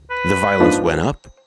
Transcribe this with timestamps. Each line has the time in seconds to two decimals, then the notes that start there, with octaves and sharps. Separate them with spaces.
0.10 B4
0.59 G#2 F3 B3 D4 F4